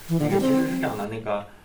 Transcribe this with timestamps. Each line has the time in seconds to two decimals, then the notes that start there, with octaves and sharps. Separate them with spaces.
0.09 E3
0.20 D3
0.30 G3
0.41 C4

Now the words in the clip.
那个，其实是这样的，那个